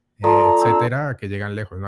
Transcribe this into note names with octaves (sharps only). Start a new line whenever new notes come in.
F3 A4 D5 A5 A#5 C6
C4 D4 E6